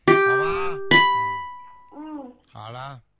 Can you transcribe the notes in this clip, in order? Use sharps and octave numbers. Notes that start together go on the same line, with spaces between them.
G4
B5